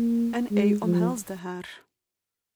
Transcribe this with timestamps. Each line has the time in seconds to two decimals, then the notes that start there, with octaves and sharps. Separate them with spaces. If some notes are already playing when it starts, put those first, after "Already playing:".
Already playing: A#3
0.51 G#3
0.84 F3